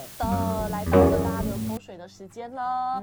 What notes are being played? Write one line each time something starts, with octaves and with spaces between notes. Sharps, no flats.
G2
F#2
F#2
E2
F#2
E2
F#2
A2